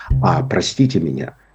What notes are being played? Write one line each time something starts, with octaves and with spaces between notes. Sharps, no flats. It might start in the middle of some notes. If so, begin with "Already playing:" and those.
C3